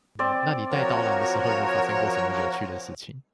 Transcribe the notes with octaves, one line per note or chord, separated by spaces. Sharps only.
C4 D5
F3 F#4 A#4 C#5